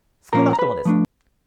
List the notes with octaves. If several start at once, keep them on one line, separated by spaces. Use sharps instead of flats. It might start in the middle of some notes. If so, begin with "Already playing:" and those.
A#2 F3 A#3 C#4 A#4 A#5
A#5
B4 B5
F3 A3 D4